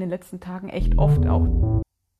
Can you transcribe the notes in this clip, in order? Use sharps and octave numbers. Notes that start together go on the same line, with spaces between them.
E1
D3
E2
E2
A1
A2